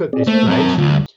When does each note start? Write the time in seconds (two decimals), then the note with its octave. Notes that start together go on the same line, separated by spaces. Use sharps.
0.13 C4 G#4 D5
0.27 A3 A#3 C5
0.48 F#3 C4 A#4 A5
0.78 D2 F4
0.91 G3